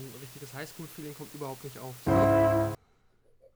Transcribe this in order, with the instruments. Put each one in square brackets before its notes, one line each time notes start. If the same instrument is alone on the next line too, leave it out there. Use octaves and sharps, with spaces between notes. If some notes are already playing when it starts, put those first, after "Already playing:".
[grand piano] C#2 G#2 C5 [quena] E4